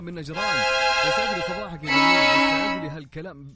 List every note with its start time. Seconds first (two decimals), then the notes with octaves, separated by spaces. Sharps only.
0.35 C5 E5 G#5 F6
1.87 C#4 D#4 G#5 B5 E6 C#7